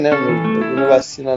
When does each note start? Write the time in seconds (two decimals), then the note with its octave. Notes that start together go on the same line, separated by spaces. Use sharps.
0.12 C#4 A4
0.29 E3
0.44 A3
0.61 E4
0.77 C#4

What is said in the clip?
né? No, no vacina